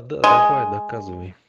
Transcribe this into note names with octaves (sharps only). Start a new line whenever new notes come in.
G#3